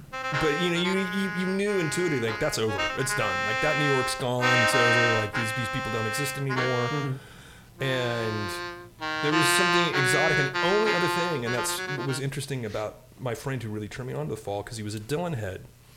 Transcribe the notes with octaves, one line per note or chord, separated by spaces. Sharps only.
C4
C4
D#3 G#3 C4
D#3
F3
G#3
G#3
C#3 F3 G#3
C#4
C4 D#4
C4
G#3
G#3
C4
C4 D#4
C4 D#4
D#3 G#3 C4
G#3
D#3 F#3 A#3
F3
D#3
F3
D#3 F#3
F3
C#3 F3
F#3
F3
F3
F#3
F#3
F3
D#3